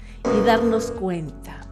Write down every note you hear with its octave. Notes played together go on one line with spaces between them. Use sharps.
F#2 B2 A#3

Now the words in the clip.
y darnos cuenta.